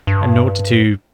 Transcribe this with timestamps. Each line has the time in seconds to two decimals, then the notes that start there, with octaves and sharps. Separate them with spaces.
0.07 G2